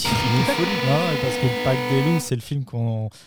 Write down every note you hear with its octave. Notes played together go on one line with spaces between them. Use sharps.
B3 A#4